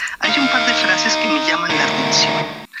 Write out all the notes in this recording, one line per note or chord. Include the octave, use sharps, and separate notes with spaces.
D#4 F5
D2 D#3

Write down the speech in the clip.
hay un par de frases que me llaman la atención.